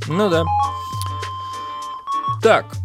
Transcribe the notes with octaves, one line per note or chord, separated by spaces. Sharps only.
C6
C6
G#5
C#6
C6
C#6
C#6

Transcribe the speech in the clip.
Ну да. Так,